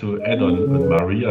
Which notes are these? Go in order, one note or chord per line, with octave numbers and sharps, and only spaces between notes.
D#5
C4
A4
C#3
B4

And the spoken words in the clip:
to add on, on Maria,